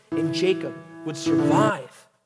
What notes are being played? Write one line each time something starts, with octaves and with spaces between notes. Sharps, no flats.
E3
E3
D3
C#3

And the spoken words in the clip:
and Jacob would survive